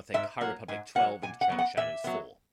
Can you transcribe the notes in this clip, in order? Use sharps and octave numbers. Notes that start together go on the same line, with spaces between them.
G#2 E5
F#3 A#3 F#5
G#2 G#5
A#3 F#5
F#3
A#2 G#5
F#5
F#3 B3
F#5
A#2 E5
F#3 B3